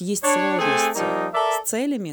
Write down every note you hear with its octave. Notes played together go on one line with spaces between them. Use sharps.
D4 C#5
A3 C4 G#4 A4 C5 G#5
F3 G3 A#3 D#4
A4 A#4 D5 E5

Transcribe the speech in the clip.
есть сложности с целями,